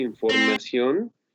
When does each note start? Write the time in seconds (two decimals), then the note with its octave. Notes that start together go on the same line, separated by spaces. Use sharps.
0.29 C4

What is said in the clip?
información